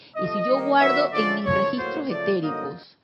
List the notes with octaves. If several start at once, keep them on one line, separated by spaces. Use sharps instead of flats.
C3 F3 A3 D#5
D#3 G3 A#3 D#4
D#3 F#3 B3 E5
D3 F3 A3 C#4 D5
F#2 C#3 F3 C#5
A2 F#3 A#3 C5
C#3 F3 A3 D5
G2 D3 F#3 A#3 D#4 D#5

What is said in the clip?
Y si yo guardo en mis registros etéricos